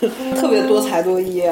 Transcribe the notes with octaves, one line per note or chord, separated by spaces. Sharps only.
C4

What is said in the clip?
特别多才多艺。